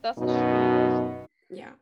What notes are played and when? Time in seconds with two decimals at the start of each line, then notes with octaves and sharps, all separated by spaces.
0.19 F#2 B2 F#3 D#4